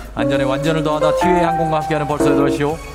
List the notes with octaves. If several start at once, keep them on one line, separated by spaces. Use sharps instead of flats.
D4 C#5
C5
E4 F5 A5
G5
C#4 E4 A#4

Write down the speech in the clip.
안전에 완전을 더하다 티웨이 항공과 함께하는 벌써 8시오.